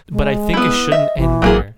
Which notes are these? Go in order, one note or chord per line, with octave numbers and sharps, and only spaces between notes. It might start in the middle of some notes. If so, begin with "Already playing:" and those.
G#3
B3 E4
D#5 E5
G#1 E3
A1 F#3 A#3 G#4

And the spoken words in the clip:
But I think it shouldn't end there.